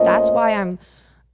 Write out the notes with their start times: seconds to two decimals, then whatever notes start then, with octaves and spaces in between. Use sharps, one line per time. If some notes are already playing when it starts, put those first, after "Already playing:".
Already playing: A#2 A3 C#4 C5 D#5